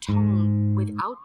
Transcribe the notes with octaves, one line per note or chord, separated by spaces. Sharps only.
G#2